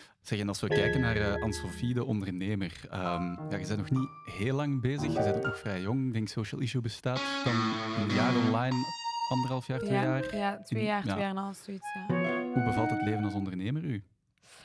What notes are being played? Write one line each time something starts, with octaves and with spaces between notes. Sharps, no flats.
D#2 F3 G#3 A5 G#6 B6
F5 C6 E6
D#3
D6
D#2 A#2 E3
G4 A#4 C#5 D#5 F#5 G5
F6
C#4
A2
B2
A#5
A#4
E5
D#4
C5
E5
G#5
F3 B3 F#4 C#5
B3 F4 E5
F#5
D#4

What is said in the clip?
Zeg, en als we kijken naar eh Anne-Sophie, de ondernemer. ehm, ja, je bent nog niet heel lang bezig. Je bent ook nog vrij jong. Ik denk Social Issue bestaat dan een Ja. jaar online, anderhalf jaar, twee ja, jaar. Ja, twee jaar, ja. twee jaar en een half, zoiets, ja. Hoe bevalt het leven als ondernemer u?